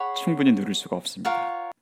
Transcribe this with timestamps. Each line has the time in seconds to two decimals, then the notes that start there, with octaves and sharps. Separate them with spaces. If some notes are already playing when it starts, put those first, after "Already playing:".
Already playing: G#4 C#5 F#5 B5
1.25 F4 A#4 C#5 F#5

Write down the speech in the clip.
충분히 누릴 수가 없습니다.